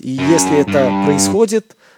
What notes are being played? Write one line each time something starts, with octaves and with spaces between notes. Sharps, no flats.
F#2
G2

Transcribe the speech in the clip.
И если это происходит,